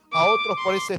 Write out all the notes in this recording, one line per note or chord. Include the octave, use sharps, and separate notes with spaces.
D6
C6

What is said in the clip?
a otros por ese